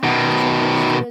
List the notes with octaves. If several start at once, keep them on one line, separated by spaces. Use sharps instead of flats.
B2 D#3